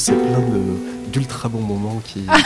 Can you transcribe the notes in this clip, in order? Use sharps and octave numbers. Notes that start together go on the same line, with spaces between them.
A#3 B3 F#4 G4 A4 B4